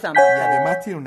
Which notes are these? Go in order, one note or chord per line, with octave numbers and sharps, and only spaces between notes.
C#5 F#5 G#5 G6 B6